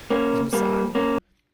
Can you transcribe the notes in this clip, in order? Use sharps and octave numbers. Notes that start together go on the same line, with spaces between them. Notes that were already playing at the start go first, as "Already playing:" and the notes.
A#3 C#4
G3 A#3
A#3 C#4